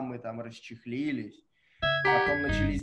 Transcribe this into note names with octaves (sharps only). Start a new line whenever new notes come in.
C#3 E5 G#6
G4 F#5 A#5 B6
F2 B6
F#1 G2 D#4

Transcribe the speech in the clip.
мы там расчехлились. Потом начались